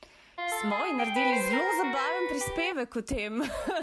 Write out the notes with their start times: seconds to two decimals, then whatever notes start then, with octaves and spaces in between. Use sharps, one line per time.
0.38 F4
0.52 A4
0.71 G#4
0.99 G5
1.16 B4
1.32 C5
1.53 A#4
1.84 F#4
1.95 B4
2.41 G4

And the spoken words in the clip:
Smo in naredili zelo zabaven prispevek o tem,